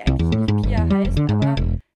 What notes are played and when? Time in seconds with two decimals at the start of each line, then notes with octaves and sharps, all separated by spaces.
0.07 C2
0.19 E2
0.32 A2
0.48 G#2
0.63 G1
0.77 E2
0.90 G3
1.05 F1
1.17 D3
1.29 G#2
1.42 C#3
1.57 E1